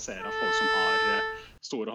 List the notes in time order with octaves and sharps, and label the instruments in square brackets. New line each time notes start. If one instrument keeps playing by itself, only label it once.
[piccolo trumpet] A4